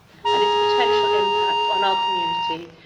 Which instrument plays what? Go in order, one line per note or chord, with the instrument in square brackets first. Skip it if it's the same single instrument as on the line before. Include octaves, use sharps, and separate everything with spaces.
[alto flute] G#4 [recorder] A#5